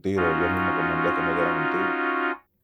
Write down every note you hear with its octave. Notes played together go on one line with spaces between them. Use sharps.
C#4 D#4 F4 F#4